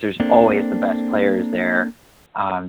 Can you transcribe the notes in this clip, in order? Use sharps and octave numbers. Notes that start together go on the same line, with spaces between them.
A#3 C4 D4 A4